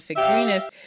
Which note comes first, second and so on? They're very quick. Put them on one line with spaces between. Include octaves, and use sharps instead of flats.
E5 G4 F5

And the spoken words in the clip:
fixed venus